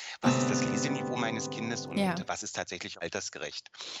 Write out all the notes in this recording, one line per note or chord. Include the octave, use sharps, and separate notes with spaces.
D2 G#2 C3 G3 B3 C4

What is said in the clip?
was ist das Leseniveau meines Kindes und ja. was ist tatsächlich altersgerecht.